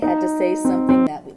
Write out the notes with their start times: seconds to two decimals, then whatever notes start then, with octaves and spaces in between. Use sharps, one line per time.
0.02 D#4
0.65 C4
0.89 C4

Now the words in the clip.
had to say something that